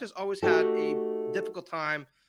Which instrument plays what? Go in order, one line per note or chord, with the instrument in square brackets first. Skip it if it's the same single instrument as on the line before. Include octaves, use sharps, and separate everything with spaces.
[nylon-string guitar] A3 D#4 F#4 G4 A4